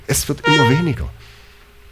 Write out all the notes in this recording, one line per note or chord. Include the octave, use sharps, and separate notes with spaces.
A#4